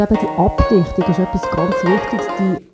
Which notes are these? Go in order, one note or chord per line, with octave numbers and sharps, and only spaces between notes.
D#3 F#3
C#5
D#3 A#3 D#4
C5
C#5
C5
F3 A#3 C#4 A#4
G#4
A#4
G#4
F4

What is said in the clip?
eben die Abdichtung ist etwas ganz Wichtiges. Die